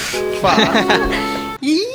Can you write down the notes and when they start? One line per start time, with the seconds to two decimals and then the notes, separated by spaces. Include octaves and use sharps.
0.13 B2 G#3
0.49 C#2 A3
0.78 F#4
1.17 A4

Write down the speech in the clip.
Faço. Ih,